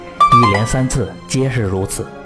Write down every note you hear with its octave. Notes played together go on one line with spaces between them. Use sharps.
D6
D6
C6
B5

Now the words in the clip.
一连三次，皆是如此。